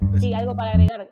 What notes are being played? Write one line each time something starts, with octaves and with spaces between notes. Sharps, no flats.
G2
F2